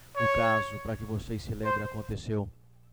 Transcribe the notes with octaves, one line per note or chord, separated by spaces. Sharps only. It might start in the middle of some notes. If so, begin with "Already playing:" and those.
C#5
C5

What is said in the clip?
O caso, para que vocês se lembrem, aconteceu